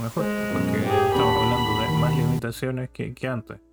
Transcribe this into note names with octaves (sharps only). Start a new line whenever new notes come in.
G#3 C5
F#2 B2
G2 G4 G#4
D#1 D4 B5 C#6
D#3